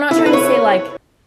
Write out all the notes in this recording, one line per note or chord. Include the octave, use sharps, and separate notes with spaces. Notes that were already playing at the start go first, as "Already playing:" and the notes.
E4
A4
B4
C#5